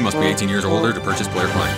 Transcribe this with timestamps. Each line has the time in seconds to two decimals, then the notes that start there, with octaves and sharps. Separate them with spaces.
0.13 D#3
0.68 E3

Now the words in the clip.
Must be 18 years or older to purchase player client.